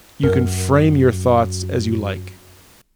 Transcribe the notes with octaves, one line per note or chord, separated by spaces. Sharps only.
F#2 A#4